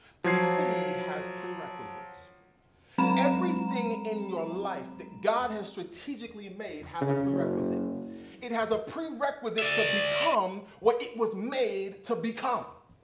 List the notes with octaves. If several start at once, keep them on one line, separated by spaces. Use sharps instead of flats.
F3 F#3 G#6 C7
F#3 G#3 C4 A#5 B5 E7
C#3
F#1
D5 E5